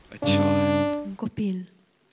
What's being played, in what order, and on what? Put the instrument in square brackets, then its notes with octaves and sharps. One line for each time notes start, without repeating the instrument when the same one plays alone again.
[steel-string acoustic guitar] G2 C#3 [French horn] D4